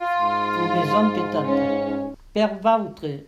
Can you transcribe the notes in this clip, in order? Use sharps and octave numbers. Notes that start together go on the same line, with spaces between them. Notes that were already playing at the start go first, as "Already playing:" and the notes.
Already playing: F4
G#2
C#4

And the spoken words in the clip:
pour mes oncles et tantes. Père Vautre,